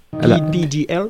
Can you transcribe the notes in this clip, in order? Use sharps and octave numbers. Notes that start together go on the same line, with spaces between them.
D#3